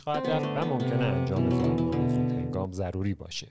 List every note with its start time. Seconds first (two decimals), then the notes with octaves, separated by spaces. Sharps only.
0.14 C4
0.24 D3 B3
0.43 A3
0.62 B3
0.80 C3 B3
1.36 B2 E3
1.51 F#3
1.59 D3 E3
1.78 E3
1.92 B2 D3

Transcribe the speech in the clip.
خواهد رفت و ممکنه انجام زایمان زود هنگام ضروری باشه.